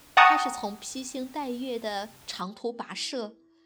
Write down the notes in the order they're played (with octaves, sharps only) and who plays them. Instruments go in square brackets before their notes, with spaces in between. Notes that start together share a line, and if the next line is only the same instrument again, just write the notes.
[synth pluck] F#5 G5 A5 A#5 C#6 D#6